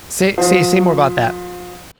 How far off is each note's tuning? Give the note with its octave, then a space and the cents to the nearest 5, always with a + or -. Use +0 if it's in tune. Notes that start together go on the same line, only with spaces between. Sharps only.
F3 +35 C5 +0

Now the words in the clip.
Say, say, say more about that.